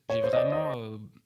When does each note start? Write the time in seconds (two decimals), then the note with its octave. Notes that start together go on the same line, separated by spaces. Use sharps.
0.10 C#5
0.24 C5
0.33 D#5
0.37 D5
0.52 D#5